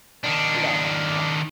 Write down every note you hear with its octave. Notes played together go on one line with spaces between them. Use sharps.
D#3 D4